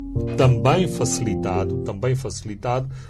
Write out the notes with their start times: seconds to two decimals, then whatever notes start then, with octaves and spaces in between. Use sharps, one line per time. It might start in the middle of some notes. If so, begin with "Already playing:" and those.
Already playing: C#4
0.15 A#2
0.43 A#2
0.71 F3
0.99 C4
1.26 F3
1.55 G4